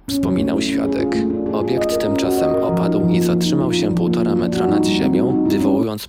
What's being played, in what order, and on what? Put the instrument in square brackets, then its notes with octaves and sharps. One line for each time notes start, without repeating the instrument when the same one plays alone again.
[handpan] C#4
F#3
A3
E4
C#4
G#4
F4
A3
D4
G#4
F4
D#5
A#4
C#4
F#4
D#5
A#4
F3
D#4
F3
A#3
F3
D#4
F4
D4
F3
A#3
F4
D4
F#4
D#4
G3
C4
F#4
D#4
E4
C#4